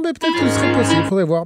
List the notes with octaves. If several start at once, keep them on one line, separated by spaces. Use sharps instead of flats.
E4
G#2 D#3 G#3 C#4 F4
F#4
F4
E4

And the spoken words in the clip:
ben peut-être que ce serait possible. Il faudrait voir.